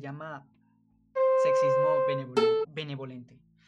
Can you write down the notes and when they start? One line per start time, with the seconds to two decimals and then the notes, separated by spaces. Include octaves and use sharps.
1.16 C5
2.37 A4